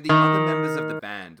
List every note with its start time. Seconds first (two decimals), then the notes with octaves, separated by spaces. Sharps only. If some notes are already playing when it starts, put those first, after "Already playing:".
0.09 D#3